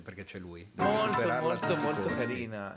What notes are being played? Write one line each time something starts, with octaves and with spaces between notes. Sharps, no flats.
E2 C#3 F#4 C6 G6 C7
B5 E6 A6
A2 D3 D#5 A#5 F6
A#2 D4 A#6